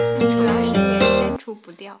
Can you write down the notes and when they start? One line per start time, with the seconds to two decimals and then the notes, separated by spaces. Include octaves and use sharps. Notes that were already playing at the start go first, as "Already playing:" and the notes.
Already playing: A#2 A#4
0.21 A#3
0.48 F2
0.75 G3
1.00 D#2 C5